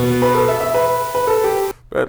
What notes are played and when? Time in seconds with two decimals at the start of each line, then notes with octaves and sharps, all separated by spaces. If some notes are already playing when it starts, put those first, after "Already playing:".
Already playing: B2 B3
0.22 B4
0.35 A4
0.48 E5
0.61 E5
0.74 B4
1.15 B4
1.27 A4
1.44 G4